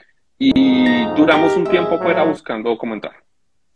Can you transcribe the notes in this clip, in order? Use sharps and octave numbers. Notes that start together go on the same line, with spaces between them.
F2 G#2 D#4
A#5
G4 A4 A#4
G#1 G#3 E5
A2 F3 F#3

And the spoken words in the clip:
y duramos un tiempo fuera buscando cómo entrar.